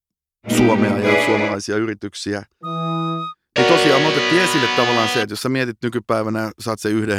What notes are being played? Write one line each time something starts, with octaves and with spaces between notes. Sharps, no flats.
A#2 G#3 A3 B3 D#4 G4
D4 E4 G#4 B4 C#5 D5
E3 D#6
B3 F#4 A#4 C#5 D5